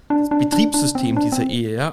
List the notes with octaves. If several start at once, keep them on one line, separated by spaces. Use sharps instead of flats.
D4
D4
D4
D4
C4
D4
C4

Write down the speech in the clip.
das Betriebssystem dieser Ehe, ja?